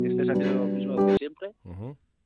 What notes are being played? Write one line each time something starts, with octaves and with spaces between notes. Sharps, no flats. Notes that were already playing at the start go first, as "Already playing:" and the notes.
Already playing: B2 F#3 B3 F#4
G3 D4 G4 B4
G3 D4 G4 B4